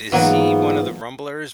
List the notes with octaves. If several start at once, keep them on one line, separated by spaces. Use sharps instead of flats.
G#2 E3 F#3 A#3 B3 F4